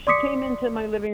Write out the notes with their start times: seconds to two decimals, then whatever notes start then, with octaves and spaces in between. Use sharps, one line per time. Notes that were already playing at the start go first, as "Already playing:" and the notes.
0.07 D5 C6 D6 D#6 B6 C#7